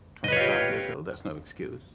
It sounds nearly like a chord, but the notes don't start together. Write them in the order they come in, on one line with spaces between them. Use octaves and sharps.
D#5 B4 C#5 F4 G4